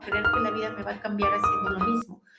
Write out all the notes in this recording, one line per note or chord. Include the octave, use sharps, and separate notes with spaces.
F6
F6
D#6
D6
D#6
F6
D#6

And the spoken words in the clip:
Creer que la vida me va a cambiar haciendo lo mismo.